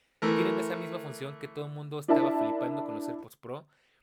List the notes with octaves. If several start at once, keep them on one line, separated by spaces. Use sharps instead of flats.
E3 A3 A#4
D4 E4 A#4 E5 A5